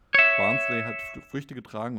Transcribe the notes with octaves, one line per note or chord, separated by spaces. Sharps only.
C#5 E5